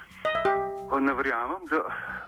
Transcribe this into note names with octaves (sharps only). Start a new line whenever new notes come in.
D#5
E5
G4